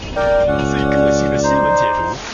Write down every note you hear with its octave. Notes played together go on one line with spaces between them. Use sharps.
A#4 D5 G5
C#2 C#4 F#5
D#4 C5